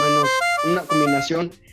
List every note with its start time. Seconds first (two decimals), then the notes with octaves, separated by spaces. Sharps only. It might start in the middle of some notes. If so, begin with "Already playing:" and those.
Already playing: D5
0.23 C5
0.41 F5
0.58 D5
0.90 D5
1.07 F5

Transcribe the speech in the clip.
menos, una combinación